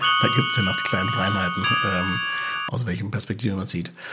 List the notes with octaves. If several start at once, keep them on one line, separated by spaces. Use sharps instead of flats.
C#6 D#6 F#6 C#7 F#7 G7
D6 D#6 G#6 D7 F7